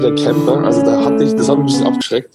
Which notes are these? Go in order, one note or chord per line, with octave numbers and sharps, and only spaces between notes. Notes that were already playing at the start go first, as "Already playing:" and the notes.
Already playing: D3 D4
E3
C#4
A3
C#3
B3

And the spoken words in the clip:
der Camper. Also da hatte ich, das hat mich ein bisschen abgeschreckt.